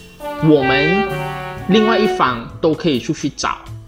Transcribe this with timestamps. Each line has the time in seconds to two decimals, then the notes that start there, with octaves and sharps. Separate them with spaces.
0.20 D4
0.60 G4
1.07 F#3
1.70 F#4